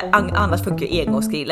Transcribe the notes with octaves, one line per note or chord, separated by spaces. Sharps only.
F#3
E2
F2
G2
E3
A1
A3